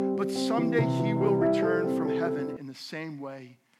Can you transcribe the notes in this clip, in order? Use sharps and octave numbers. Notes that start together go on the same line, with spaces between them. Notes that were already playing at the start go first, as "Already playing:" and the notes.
Already playing: G3 C4
C4
C4
E3
C3
E3
G3
E4
A4
C4
A4
A4